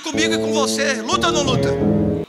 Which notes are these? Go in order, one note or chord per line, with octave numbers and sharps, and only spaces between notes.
A2
D#1 A#2
E1 G#2 C#3
E2 G#2 D3